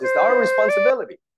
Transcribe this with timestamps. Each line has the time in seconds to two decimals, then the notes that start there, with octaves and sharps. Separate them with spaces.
0.03 C5
0.69 D5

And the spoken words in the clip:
It's our responsibility.